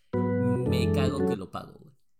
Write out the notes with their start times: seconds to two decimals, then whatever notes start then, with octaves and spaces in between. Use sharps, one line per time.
0.13 G#2 F#3 B3 F#4 B4
0.66 F#2 E3 G#3 D4 A4
1.18 F#3 C#4 F#4 A4